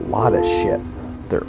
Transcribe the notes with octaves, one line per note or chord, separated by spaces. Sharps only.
F4 A4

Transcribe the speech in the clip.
lot of shit. They're